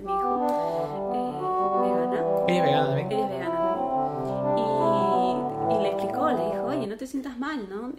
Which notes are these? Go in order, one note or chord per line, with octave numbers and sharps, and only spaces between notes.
G4
B3
D4
E3
D3
G3
B3
D3
F#4
G3
B3
E3
E3
G3
C4
E3
C3
F#3
C4
C3
E4
F#3
C4
D3
C3
G3
D4
C3
E4
F#3
B3
D3
A2
E3
G3
A2
B3
E3
G3
C3